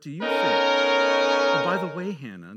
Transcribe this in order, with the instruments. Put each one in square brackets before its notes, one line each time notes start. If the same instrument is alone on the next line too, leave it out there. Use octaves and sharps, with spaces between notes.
[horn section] B3 C#4 D#4 A4 A#4